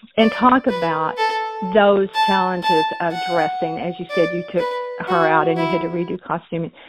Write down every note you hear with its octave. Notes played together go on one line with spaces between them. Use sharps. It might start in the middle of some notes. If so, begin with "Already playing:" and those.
D5
B4
A4
A5
A5
F#5
D5
B4
F#4
E4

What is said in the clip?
and talk about those challenges of dressing. As you said, you took her out and you had to redo costuming